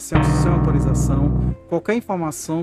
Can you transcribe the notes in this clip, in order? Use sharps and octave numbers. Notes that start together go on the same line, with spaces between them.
B1 D3 D#3